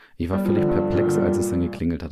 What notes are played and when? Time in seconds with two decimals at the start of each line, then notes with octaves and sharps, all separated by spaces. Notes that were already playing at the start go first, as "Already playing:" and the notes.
0.33 G3
0.45 F3
0.57 D3
0.68 G2
0.92 A#2
1.04 D3
1.15 G3
1.28 A#2